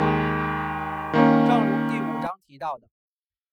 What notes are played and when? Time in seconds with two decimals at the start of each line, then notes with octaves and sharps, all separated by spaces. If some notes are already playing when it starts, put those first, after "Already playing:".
Already playing: D#2 D#3 G#3
1.13 D#3 A#3 C#4